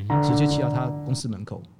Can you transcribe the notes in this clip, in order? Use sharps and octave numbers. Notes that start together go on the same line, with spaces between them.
D3 A#5
D3
D3